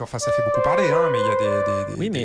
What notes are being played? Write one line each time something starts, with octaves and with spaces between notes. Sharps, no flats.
D5
C5
B4
C5
D5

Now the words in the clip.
Enfin, ça fait beaucoup parler, hein, mais il y a des, des, des, oui, mais